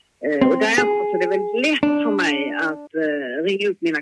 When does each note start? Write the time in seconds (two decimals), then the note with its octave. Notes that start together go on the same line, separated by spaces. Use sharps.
0.41 C4
0.78 G#4
1.83 D4